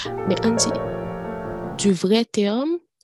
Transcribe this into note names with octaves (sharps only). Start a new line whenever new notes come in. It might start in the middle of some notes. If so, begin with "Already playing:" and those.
A#2 G4
A4
A#1
A#4
A#1 A#4
C#5
A3
C#5
A#1
A#1
A3
A#1
C#2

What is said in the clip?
mais on dit du vrai terme